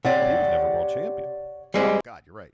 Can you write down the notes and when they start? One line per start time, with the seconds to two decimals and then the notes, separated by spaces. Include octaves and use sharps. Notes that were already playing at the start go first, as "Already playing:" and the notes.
0.05 C3 C#5 D5 F#5
1.74 G3 G#3 C4